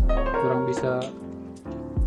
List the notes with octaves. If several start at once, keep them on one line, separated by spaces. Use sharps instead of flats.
D#5
C#5
C5
A#4 C#5